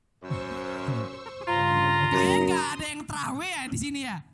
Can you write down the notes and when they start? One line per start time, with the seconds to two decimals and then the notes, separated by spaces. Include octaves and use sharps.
0.23 F#2 C5 C#6 E6
1.48 G2 C#3 F4 A#5
2.13 F#2 C6 D#6